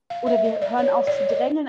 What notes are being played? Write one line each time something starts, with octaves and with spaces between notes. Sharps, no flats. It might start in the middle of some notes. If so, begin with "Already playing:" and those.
F5
E5
D#5
D5
C#5
D5
C#5
D#5